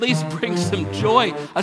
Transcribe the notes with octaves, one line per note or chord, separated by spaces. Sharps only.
D#3
F3
G2
G2
C3
D3